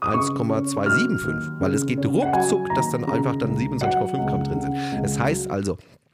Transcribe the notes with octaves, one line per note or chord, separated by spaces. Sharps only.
D#6
C#3 C#6
C#4
F#3 F6
D#2
C#3
C#4
F#5
F#3 G#5
D#2 A#5
C#3 A#5
C#2
F#3 F#5
C#2
C#3
C#2
F#3